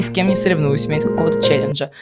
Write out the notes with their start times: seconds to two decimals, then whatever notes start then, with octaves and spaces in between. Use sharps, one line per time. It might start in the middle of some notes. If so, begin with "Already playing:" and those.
Already playing: A#2
0.27 G#3 C5
0.67 A#2
0.92 A#4
1.05 G#3
1.17 A#4
1.43 A#2 C5